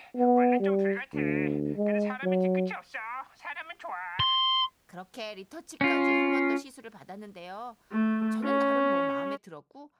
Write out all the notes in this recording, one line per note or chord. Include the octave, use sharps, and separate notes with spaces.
B3
G3
D2
G#3
F#3
C6
C#4 F4
A3
C#4